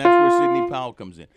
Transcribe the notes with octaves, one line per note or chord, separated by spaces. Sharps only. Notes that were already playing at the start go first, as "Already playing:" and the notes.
F4